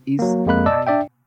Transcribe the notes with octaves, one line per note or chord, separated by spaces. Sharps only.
F#3 A#3
F2 G#3 A#3 B5 F#6
D5 D#5 A5 E6
D4 D5 E5 G5